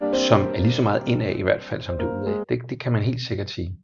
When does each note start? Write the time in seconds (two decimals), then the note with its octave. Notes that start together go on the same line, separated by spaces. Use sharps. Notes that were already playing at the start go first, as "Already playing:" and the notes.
Already playing: G3 A#3 D4 G4 A#4 D5
0.13 C4 C5
1.89 C5
1.99 A#3 A#4
2.26 G#3 G#4